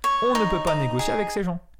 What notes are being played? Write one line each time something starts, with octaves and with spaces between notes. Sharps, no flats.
C#5
D#4
D#4
G#4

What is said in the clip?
On ne peut pas négocier avec ces gens.